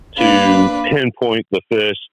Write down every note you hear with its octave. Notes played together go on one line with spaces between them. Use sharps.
A#3 D4 B4 F5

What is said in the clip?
to pinpoint the fish